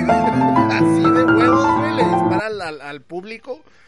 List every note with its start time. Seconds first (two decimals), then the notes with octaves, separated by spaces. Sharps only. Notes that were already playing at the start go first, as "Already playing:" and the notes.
Already playing: E2 F3 E5
0.08 A3 F5
0.24 A5
0.33 C3
0.41 A5
0.56 A2 B5
0.80 E3
1.04 E3 E6
1.16 E6
1.28 A2 F6
1.41 E6
1.48 D6
1.52 A2 C6
1.64 A5
1.69 B5
1.76 A2
2.00 F3 A5
2.13 G5
2.25 A2